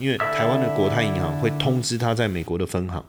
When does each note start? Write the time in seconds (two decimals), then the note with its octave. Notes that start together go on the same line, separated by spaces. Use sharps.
0.20 D3 E4 A4 E5 E6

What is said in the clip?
因为台湾的国泰银行会通知他在美国的分行。